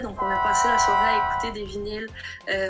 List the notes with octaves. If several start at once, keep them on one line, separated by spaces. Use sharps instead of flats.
C5 E5 F#5 G5 B5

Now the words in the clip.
Donc on a passé la soirée à écouter des vinyles.